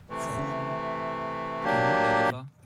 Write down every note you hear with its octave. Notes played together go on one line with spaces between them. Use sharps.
C3 E3 A3
F#3 A#3 D4 G4